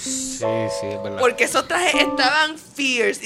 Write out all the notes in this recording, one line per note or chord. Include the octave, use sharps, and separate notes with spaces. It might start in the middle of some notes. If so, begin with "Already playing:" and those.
C4
B4 C#5 E5 A5 C6
C#4 D4 C5 A5 D6